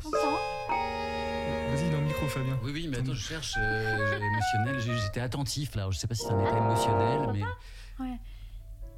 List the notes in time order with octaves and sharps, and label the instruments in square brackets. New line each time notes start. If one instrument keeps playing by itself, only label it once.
[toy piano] A4 D5 [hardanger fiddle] C5 G#5
[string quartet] D#2 A#4 C#5 [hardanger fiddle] G#4 [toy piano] G5 A#5
[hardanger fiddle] C5
[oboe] G5
G5
C#5
A#5
F#5
C#5
D#5
[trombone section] C2 A#2 A#4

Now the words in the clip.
est content. Euh, Vas-y, dans le micro, Fabien. Oui, oui, mais attends, je cherche euh, émotionnel. J'étais attentif là. Je sais pas si c'est un état émotionnel, mais Ouais.